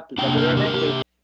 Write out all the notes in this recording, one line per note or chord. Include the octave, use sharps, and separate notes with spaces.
C3 A#3 D4 G5
A#4
G4
A#4
G4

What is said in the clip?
explicar brevemente,